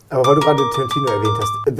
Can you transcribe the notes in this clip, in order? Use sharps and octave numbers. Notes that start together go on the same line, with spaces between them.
D6
A#4
D6
D6
D6
A#4
D6
D6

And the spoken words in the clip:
Aber weil du gerade Tarantino erwähnt hast,